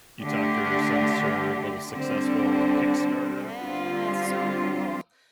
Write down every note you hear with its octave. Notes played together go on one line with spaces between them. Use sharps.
D3 A3 D4 G4
D3 G3 C4
D3 G3 C4 F4